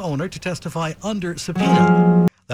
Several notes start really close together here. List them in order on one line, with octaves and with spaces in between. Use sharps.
F#3 G#3 F3 A#3 F4